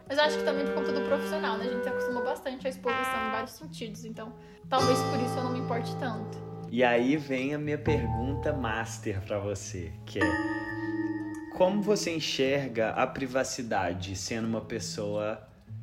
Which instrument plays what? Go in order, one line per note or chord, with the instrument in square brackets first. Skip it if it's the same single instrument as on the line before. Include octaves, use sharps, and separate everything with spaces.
[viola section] G3 [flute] A#4
[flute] B4
[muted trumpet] C4
[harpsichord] A1 C4 G4 D6 D#6
[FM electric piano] G1 D#2 A#2 A#4 G5 A5
[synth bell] D#4 E4 A6 A#6